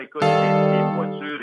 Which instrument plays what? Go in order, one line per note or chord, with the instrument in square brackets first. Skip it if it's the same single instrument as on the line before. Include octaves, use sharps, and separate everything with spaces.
[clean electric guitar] D#3 [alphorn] G3 [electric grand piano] A4 F5